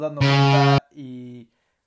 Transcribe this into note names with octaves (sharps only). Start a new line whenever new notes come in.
C#3